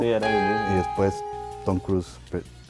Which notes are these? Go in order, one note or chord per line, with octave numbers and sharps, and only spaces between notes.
G#4 G5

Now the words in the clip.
Sí, era lindísimo. Y después Tom Cruise